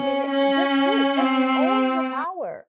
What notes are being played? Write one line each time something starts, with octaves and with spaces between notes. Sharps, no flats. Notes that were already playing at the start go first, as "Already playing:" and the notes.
Already playing: C#4
C#4
C4